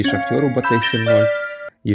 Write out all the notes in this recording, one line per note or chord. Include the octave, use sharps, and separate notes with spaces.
C#4 F5
B5 E6 G6 E7
G6 A6 A#6 D7 E7 G7
D5 F6 B6